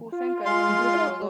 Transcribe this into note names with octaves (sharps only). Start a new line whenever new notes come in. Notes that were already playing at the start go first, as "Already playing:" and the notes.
F4
G#3 F5 C6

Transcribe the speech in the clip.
Usen calzones Incluso, de algodón.